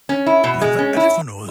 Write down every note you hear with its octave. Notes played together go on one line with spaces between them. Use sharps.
C#4
E4
B2
G#3
C#4
E4